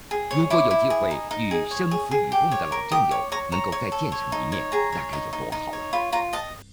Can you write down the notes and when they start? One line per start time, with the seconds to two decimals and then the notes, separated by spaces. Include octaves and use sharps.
0.11 G#4
0.31 C#5
0.50 E4 D6
0.71 E4
0.90 G#4
1.11 D#4
1.31 D#4
1.51 G#4
1.71 C#5
1.91 G#4
2.11 G#4
2.32 G4
2.51 C#5
2.72 A#4
2.91 G4 D#6
3.11 C#5
3.32 C#5 A#5
3.52 C#5 A#5
3.72 C#5
3.92 A4
4.12 C#5
4.32 D#4
4.52 C#5
4.72 G#4 A#5
4.92 C#5
5.13 D#4
5.33 D#4
5.52 D#4
5.73 C#5
5.93 F4 B5
6.12 F4 A#5
6.33 D#5 A5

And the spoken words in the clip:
如果有机会与生死与共的老战友能够再见上一面，那该有多好啊！